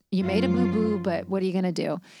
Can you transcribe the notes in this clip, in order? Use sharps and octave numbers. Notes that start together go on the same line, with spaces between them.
F#2 F3 F4